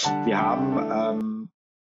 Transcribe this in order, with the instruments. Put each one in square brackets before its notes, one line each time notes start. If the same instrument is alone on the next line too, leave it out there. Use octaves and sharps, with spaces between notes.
[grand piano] D3 G3 D4 F#5 A5
D3 G3 D4 E5 G5
E3 A3 D4 A4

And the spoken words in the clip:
Wir haben ähm,